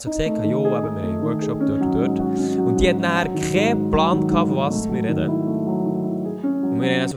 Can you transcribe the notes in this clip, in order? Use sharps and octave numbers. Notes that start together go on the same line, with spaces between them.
D#4
A3
D#3
G#4
D#4
A3
D#3
G#4
C#4
F#3
G#2
F#4
C#4
F#3
G#2
F#4
F#3
D#3
G#2
G#2
F#3
D#3
G#2
G#2
A3
F#3
D#3
E4
A3
F#3
D#3
E4
G#4
C#4
F#3
F#3